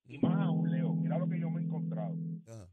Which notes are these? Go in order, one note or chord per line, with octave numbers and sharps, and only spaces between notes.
D3 E3 G#3 B3